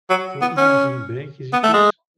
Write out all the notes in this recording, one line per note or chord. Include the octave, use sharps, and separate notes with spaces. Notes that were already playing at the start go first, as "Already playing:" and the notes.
F#3
B3
C#4
B3
A3
G#3